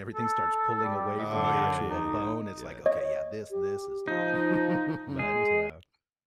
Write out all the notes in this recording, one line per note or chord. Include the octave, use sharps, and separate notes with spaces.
A4
G3
D3
D#4
C#5 D#5
G4
F3 D#4
G#3 G#4